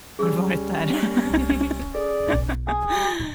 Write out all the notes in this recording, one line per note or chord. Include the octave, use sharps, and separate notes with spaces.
G3 C#4 G#4 C#6 E6
G#4 A4 D5